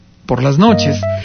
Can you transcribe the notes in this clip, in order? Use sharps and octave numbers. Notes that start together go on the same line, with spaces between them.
G2 A#3 D#5
E5